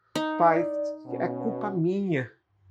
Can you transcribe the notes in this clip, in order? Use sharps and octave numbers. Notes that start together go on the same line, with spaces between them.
D#4
D5
B2 C#4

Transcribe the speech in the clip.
Pai, é culpa minha,